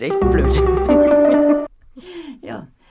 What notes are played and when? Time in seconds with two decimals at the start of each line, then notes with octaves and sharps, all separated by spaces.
0.10 G4
0.22 C2 A#2 G3 F#4
0.44 G4
0.58 G4
0.66 F#4
0.77 G4
0.89 D4 D5
1.11 D4 D5
1.25 D#5
1.34 D4 D5